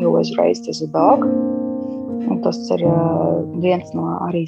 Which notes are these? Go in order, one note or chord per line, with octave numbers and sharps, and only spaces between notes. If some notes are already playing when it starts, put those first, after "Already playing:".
Already playing: A#3
D4
C4
A#3
C4
A#3
D#3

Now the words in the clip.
Who Was Raised as a Dog. Un tas ir viens no arī